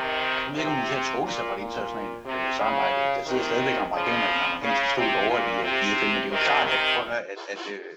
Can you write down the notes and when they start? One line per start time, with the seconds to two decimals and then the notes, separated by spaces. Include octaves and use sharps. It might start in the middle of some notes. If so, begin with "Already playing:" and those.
Already playing: C3 D#3
0.55 C3
1.23 A#2
1.57 A#2
2.25 C3
2.59 C#3
3.26 C3 D#3
3.94 C#3 F3
4.62 C#3
4.96 C3
5.30 A#2
5.63 C3
6.31 C3 D#3
6.66 C3 D#3